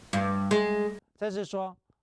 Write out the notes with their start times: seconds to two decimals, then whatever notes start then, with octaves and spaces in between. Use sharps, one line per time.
0.13 G2
0.51 G#3